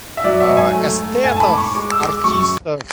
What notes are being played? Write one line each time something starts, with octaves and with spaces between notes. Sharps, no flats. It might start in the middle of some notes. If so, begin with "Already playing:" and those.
E5
F#3 D5
E5
G#2
G#5
A3
A3
G#2 G#5
A5
B5
G#2 D6
C#6
G#3 D6
E6
G#3
D6
F#2 C#6